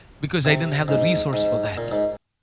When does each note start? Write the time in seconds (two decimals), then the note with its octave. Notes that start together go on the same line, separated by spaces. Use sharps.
0.45 C3
0.88 G#2
1.33 G#2
1.78 A#2
1.92 G#2